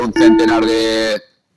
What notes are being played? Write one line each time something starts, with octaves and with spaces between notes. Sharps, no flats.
E4